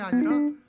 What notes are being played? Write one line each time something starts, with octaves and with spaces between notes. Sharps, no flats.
B3
D#4
D4